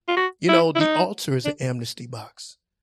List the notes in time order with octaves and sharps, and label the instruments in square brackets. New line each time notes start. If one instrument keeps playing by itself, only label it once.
[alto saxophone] F4
F#4
E4
E4
D#4
D4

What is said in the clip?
You know, the altar is an amnesty box